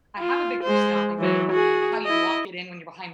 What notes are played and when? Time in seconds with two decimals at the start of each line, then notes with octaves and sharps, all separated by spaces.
0.18 F4
0.63 G#3 C5
1.19 E3 F#3
1.51 F#4 G#4
2.06 E4 D#5